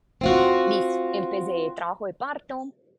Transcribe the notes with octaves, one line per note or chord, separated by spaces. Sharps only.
C4 F4 F#4